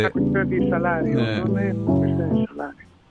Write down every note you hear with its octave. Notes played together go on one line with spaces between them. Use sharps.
E2 C#3 G3 D4
C#2 C#3 G3 B3
B2 A3 E4
A2 E3 G3
F#2 C#3 F#3 C#4 E4
B2 A3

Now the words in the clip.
una questione di salario Eh. non è una questione di salario